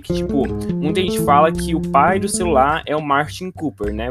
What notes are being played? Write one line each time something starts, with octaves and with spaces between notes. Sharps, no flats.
F3
A3
G#2 G#3
F3
G#3
A3
E3
G#2 F3
G#2 G#3
A3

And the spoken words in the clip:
que, tipo, muita gente fala que o pai do celular é o Martin Cooper, né?